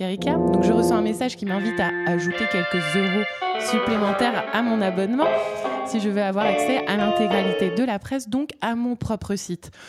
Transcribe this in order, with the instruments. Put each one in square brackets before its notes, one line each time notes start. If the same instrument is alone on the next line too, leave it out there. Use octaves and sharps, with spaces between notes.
[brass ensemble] E2 A#2 F3
[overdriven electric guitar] F3 [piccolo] A6
[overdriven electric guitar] C5 [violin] D5 F5
[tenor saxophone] F#4
A3
B3
G3
G#3
G3
C4
A3
C#4
A2
A3
[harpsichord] G#3 [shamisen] G#4 C5 E5
[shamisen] C4 C#4 G4
[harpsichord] A3 D4 F#4 [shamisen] D5 F5
[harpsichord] F4 D#5
[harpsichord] C#4 A4 [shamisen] D#4 A#4